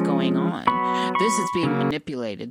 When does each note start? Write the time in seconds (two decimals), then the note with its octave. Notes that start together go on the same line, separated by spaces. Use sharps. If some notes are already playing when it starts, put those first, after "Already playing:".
Already playing: F3 G#3 C#4
0.67 F#3 B3 B5 C#6
1.15 B5 C#6
1.63 C#3 F#3 A#3